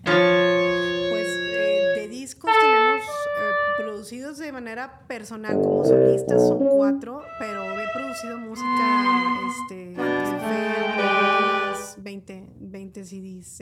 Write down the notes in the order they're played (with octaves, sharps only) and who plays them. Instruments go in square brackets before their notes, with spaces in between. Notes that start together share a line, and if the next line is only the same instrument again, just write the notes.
[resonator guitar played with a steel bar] F3 [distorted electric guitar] C#5
[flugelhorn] A4
D5
[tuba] G1
C2
B1
C#4
[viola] E5
B3 C6
[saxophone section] B2 [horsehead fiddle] D4
[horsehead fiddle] G#3 G5 [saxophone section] A3
[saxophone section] G4 B4 D5